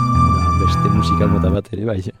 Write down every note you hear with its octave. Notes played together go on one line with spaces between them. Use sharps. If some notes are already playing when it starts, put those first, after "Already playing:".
Already playing: B2 A3 D6
E2
B2
E3
E2
E2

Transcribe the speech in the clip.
da beste musika mota bat ere bai.